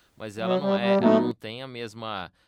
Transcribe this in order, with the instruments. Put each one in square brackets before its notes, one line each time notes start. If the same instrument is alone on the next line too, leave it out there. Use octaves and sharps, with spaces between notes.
[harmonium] F#3
G3
G3
[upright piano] A#2 F#3 B3 D#4 [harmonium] A3